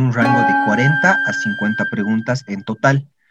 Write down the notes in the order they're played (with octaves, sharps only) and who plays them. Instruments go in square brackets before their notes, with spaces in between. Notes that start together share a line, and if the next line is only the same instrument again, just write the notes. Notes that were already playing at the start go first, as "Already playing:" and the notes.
[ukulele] C#4 G#5 [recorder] G6